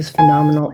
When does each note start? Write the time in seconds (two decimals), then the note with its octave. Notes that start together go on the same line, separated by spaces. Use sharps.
0.18 G#5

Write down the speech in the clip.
is phenomenal.